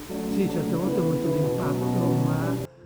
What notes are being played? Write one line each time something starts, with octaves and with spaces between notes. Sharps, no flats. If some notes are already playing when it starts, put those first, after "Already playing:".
Already playing: D3
F#3 A3 D4
D3
F#3 A3 D4
C#3
E3 B3 E4
C#3
E3 B3 E4
B2
F#3 C#4
B2
F#3 C#4
E3
G3 D4